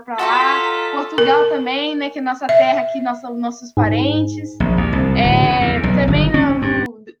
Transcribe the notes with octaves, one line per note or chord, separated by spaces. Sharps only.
F4 F#4 A4 D#5 G5 A#5 B6
A#4
E5
G#2
A#1
D#2
C2
D1
C#3
E2
B1
G1
C#4
G2